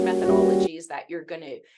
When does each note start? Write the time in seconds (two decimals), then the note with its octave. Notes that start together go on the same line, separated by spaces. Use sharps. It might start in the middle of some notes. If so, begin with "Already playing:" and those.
Already playing: G3 A#3 C#4 F#4
0.24 G3 A#3 C#4 F#4